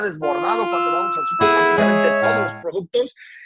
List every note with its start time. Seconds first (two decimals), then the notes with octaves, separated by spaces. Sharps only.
0.23 F4
0.72 E6
1.41 B3 E4 G#4 F#5
1.78 G#3 G#4 C#5 E5
2.22 A2 F5